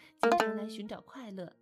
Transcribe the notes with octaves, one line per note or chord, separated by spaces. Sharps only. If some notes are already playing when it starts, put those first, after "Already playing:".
A#3
F4
A3